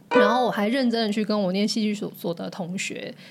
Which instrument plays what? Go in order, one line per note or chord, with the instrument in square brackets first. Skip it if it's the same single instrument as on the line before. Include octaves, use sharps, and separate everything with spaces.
[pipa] A#4 B4 D5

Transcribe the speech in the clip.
然后我还认真的去跟我念戏剧所所的同学